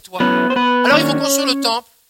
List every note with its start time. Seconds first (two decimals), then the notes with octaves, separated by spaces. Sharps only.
0.20 F#3 A3 B3 C#4 E4 B4
0.50 C5
0.56 B3 B4
0.91 D#3 F#3 A#3 C#4 D4 C#5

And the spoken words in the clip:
toi. Alors ils vont construire le temple,